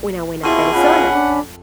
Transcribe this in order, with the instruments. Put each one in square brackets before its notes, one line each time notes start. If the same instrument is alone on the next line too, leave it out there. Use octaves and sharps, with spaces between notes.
[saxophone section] D#2 B2 G#4 [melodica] C4 F4 C#6 [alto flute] E4
[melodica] C#4 B5 [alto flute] F4 [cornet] F#5
[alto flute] D4